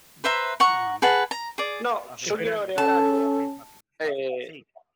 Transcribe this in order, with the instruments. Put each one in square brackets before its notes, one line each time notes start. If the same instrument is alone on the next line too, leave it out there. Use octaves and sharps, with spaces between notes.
[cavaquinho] B4 C5 E5 A#5
F#5 A#5 C#6
G#4 B4 F#5 A5
A#5
G#4 D5
[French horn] C#4 [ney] A4 [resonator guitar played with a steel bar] A5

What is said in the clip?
No, no, no, no. No, ah, yo quiero agregar algo. Eh,